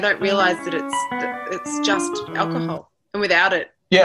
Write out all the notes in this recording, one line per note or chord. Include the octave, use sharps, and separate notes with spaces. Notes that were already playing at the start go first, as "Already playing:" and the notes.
G#3
E4
C#4
B5
B3
D5
D4
F4
G#4
E3